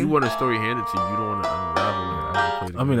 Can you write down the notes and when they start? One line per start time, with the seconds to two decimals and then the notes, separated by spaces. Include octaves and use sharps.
0.22 A3 A#3 G#5
0.97 D5
1.43 B4 E5
1.76 G3 C#4 D5
2.10 D#2
2.34 G3 G4 G#4 F5 A#5 G6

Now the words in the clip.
you want a story handed to you. You don't want to unravel it as you play the I mean.